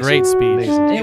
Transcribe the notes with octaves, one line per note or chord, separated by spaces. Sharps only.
F#4
D4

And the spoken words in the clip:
great speech. Amazing. It,